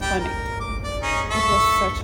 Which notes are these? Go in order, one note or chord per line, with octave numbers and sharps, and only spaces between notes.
G3 G5
A#4
D6
D5
C#4 D#4 G#4
A4 E5 C#6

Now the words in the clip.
clinic. It was such